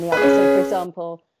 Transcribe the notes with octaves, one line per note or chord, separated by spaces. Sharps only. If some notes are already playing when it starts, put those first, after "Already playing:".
C#4 G#4 B4